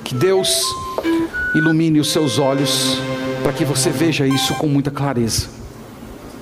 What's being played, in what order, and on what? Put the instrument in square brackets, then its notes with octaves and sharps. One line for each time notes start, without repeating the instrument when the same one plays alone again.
[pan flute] A4
E5
C6
E4
F#6
[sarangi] C5
[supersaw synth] C3
[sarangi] G5 [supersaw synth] C6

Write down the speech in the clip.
Que Deus ilumine os seus olhos para que você veja isso com muita clareza.